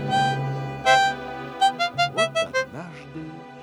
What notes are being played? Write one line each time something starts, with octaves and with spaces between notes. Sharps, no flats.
G5
C5 E5 G5
G5
F5
F5
E5
E5
C5